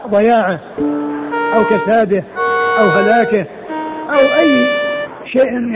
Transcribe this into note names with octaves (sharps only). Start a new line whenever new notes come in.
D4 A4
A#4
A#4 F#5 C#6
D#4
D5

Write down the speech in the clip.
ضياعه أو كساده أو هلاكه أو أي شيء